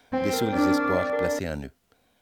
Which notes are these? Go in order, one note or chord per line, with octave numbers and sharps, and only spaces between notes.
C4 G5
A#4
C4 D4
C4
D5
A#4